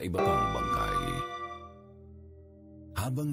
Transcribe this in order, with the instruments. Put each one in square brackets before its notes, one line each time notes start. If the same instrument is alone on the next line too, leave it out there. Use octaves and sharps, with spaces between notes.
[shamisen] G3 E5 G5 [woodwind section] F4 B4 D6